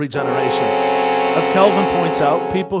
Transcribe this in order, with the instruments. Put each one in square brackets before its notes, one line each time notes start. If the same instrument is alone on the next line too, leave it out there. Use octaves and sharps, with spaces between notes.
[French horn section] C#3 F#3 C4 C#4 G#4 A4